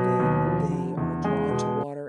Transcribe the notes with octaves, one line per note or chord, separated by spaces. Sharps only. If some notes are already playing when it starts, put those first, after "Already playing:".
Already playing: B2 F#3
D#2
F3
D3
E2
G#3
B2